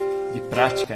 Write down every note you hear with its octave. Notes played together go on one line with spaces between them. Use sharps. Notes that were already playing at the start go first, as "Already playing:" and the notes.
Already playing: G3 C4 F4
G3 C4 F4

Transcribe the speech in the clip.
de prática,